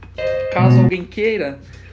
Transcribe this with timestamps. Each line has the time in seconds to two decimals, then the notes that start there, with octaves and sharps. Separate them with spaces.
0.18 C5 D#5
0.58 B2 G#3